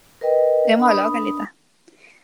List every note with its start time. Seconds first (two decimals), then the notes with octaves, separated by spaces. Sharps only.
0.21 A#4 B4 D#5 G5
0.78 D4 B5 D#6